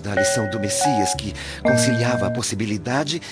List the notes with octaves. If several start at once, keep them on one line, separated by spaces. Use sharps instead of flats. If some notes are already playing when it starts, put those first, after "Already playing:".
C#5 F#6
F#5 G#5
C#2
A#2 A#3 D#5 G6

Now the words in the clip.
da lição do Messias, que conciliava a possibilidade